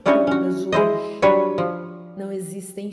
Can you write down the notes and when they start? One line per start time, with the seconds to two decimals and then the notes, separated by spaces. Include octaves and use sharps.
0.06 C#4 D4 E4 G4 C#5 D#5
0.27 C#4 F#4
0.72 G#3 E4 C5 D#5
1.22 F#3 G3 D4 B4 C#5
1.58 F3